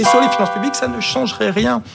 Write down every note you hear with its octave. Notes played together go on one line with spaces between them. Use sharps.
G4 B4 F5 C#6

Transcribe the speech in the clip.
Et sur les finances publiques, ça ne changerait rien.